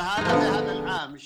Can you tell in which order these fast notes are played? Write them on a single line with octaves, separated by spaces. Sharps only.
D#4 G#3 F3 B3 D3